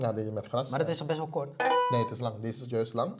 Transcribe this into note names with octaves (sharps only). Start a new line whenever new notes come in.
B3
C4
B4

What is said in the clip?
Ja, deed je met gras. Maar dat is best wel kort? Nee, het is lang. Deze is juist lang.